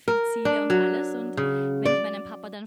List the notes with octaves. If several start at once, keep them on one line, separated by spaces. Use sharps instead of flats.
A#4
D4
F#3
C#3
D5